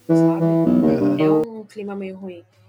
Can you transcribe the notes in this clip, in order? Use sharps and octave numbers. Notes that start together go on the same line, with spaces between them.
E3
E3
B1
D#2
G2
D#3